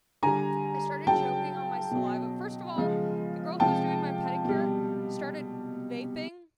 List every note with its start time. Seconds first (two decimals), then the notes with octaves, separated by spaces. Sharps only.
0.23 D3 G3 G#5 A#5
1.07 C#3 F#3 G5 A5
1.91 B2 F#3
2.76 C#3 F3 G#3
3.59 C3 F3 G#3 G5 A5
4.45 B2 G3